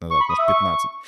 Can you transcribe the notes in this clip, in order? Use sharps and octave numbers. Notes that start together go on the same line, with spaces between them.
C#6
B5
D#6
E5
C#6